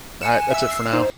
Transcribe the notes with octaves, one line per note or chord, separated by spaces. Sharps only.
G#5 F#6 C#7 E7
E5 E6
C7
D#4 C5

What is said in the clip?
right, that's it for now.